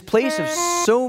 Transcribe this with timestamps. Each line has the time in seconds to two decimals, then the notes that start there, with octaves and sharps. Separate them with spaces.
0.21 D#4
0.56 F4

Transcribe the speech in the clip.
place of so